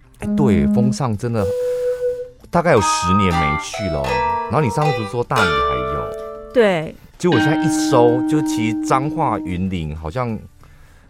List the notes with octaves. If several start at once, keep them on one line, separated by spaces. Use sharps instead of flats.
G#3
B4
D#4 G#4
D4 G4 F5 B5
E5 F#5
A3 A#3 B4
G4 B4
A3 D5 F6
D#4 G5